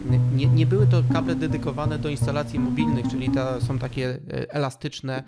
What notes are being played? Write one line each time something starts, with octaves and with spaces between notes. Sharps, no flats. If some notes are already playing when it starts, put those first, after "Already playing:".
Already playing: D4
B2
B2
B2
C#4
A#2 C4
A#2
A#2
A#2
A#2 B3
A#3
A#2
C4
A#2 C#4
A#2